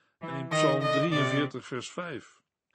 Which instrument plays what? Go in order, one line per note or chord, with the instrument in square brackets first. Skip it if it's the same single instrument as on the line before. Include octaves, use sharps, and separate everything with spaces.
[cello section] E3
[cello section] D#3 [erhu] D#5
[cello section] D3 [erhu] D#5
[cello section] C3 [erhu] D5